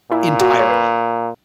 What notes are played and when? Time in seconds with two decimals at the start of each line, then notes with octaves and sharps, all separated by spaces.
0.11 A#2 E4
0.41 F#4
0.59 C#5
0.70 B4